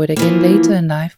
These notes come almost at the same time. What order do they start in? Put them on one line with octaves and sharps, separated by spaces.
A#3 E3 F3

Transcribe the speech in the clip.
it again later in life